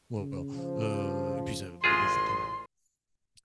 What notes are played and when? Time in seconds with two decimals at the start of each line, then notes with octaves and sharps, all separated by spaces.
0.19 C#3
0.54 F3
1.84 A1 G#3 F4 G#4 C6